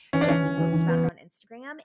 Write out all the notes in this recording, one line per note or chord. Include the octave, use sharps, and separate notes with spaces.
E3 C#4
D4
E3 C#4
E3
E3
E3
B3